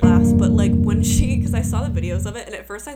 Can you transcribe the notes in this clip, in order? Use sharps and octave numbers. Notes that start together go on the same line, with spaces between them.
F1 E2 G2 A#3